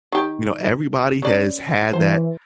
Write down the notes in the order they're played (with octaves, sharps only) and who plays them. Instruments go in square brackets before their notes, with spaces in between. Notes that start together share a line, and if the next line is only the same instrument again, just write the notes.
[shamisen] D#3 G4
C#3 D5
[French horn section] E3 [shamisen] C5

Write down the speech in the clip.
You know, everybody has had that